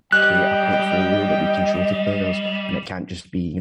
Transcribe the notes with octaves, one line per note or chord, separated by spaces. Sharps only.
G3 D#5 G5 F#6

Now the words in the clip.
create a portfolio that we can show to players and it can't just be you